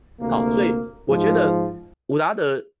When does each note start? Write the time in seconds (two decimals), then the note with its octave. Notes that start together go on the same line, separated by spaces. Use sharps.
0.20 D2 C3 A#3
1.08 G#2 F3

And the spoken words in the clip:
好，所以我觉得伍达德